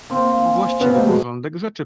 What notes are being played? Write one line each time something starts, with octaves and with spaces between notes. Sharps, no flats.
A#3 C4 C6
F5
G#5
C5
B3 C#4 B4
A#3 C4
G3 A3 D#5
F#3 G#3